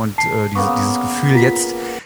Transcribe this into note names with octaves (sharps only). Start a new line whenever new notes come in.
A5 C7
C#3 A#3 B3 C#6
F4 B6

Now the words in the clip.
und äh, diese, dieses Gefühl, jetzt